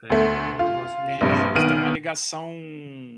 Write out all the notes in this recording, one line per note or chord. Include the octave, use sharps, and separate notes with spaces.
D2 A3
F4
A#1 G2 C3
B1 D#3 B3 F6 D7 D#7